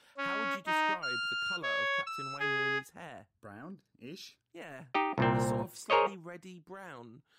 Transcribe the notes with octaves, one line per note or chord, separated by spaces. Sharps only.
C#4
D#4
F6
C#5
E6
G#4
D#4 G4 D#5
C2 A#2 C4
G#4 A#4 C5 C#5 D#5